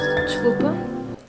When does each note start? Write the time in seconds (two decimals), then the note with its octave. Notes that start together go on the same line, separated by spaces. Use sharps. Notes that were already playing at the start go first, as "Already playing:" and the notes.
Already playing: D3 G3 B3 D#4 G#6 A6
0.17 A6
0.59 A#2 G3 C4